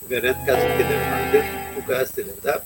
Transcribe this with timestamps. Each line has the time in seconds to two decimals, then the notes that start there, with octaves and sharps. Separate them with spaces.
0.21 E2 C3 G#5
0.54 G3 A4 B4 F#5